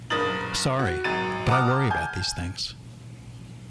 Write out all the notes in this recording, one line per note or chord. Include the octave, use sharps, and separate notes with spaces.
F#1 G2 A#4 D#6 A6 F#7
F#4
G#1 F#3 A6 D#7
F#5 A5 A#5 D6 D#6 F6
G#5 G6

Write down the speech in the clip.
Sorry, but I worry about these things.